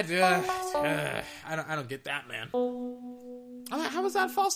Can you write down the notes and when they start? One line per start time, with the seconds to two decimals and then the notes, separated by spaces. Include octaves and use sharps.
0.22 F#4
0.49 F#4
0.74 D4
2.54 B3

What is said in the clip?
uh, uh, I don't, I don't get that, man. How was that false